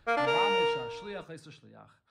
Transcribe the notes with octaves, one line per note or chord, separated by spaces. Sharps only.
A#3
D4
A#4